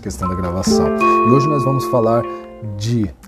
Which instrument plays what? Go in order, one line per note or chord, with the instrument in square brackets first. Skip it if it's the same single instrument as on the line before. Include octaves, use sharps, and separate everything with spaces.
[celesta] C6 E6
[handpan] A3 G4
[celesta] F4 C#6 D#7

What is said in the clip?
questão da gravação. E hoje nós vamos falar de